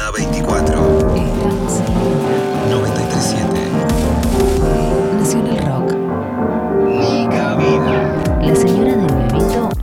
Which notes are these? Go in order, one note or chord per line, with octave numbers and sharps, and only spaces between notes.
F2 D#3 A#3
F1 D#2 D#3 A#3 F4
F1 D#2 D#3 G3 D4
A#1 A#2 F3 A3
G1 G2 F3
A#1 A2 F3 A3
A#1 A2 G3 C4
D3 G3 C4
D#2 D3 A3 D#4 G4
D#2 D3 F3
A2 F3 C4
G2 F3 C4
F2 D#3 A#3
A#2 F3 A3 C4
D2 C3 G3
G2 D#3 A#3 F4 C5
G2 F3 C4 F4
D2 C3 D#3 A#3
D3 F3 C4
C3 F3 A3 C4 G4
G1 F2 D3 A3 C4
D2 D3 F3 A#3 D#4
G2 D3 G3 A#3 D4
A#1 A#2 G3 D4 F4
A1 A2 F3 C4 D#4
F1 D#2 D#3 G3 A#3
D2 C3 D#3 G3 C4
D3 F3 C4 D#4
C3 G3 A#3 D#4
D3 G3 C4
A2 A3 D4
G2 F3 A3 C4 F4